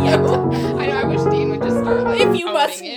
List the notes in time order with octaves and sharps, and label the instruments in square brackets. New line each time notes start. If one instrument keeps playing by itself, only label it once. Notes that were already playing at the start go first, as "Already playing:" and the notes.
Already playing: [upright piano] F#1 F#2 C#3 F#3
G#4
F#4
F#1 E2 C#3 E4
G#4
F#4
G#4
A#4
F#2 C#3 E3 G#4
A#4
G#4
A#1 A#2 A#3 B4
C#5
A#4
B4
A#4
A#2 F#3 A#3 G#4